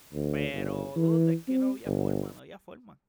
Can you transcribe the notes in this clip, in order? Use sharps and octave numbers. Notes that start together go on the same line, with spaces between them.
D2
G1
E3
C4
G1